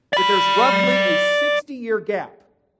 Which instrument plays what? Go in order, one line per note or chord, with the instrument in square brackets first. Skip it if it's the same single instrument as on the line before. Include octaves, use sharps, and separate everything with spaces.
[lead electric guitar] D5 B5